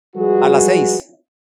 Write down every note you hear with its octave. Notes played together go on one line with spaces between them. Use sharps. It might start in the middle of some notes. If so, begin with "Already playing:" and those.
F3 G3 G#3 F#4 G#4 B4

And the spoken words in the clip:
a las seis